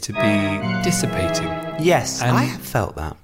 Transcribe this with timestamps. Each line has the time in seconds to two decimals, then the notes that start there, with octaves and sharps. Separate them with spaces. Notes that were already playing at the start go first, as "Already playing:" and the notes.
0.14 D#3 G3 E5 A#5 D#6 G#6
0.60 A#2 F#3 F5 C6 F#6 C#7
1.00 D#3 E3 G#4 E5
1.77 C2